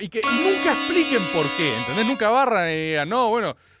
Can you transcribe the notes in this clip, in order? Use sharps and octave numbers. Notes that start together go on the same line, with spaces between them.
B3 C#4 D#4 C#5 F5 C#6 F6